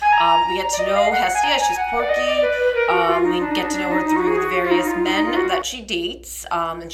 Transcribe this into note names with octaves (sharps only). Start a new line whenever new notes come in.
G#5
A#5
D5
D#5
F5
F#5
G#5
A#5
G#5
F#5
D5
D#5
D5
B4
B4
A#4
F#4
F4
D#4
D4
D#4
D4
D4
D#4
D#4
F#4
G#4
F#4
F4
D#4
D#4
F4
D#4
D#4
F4
F#4